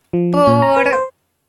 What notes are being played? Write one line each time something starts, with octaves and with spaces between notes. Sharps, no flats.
F3
A#2
A#5
B4
C5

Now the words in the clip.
por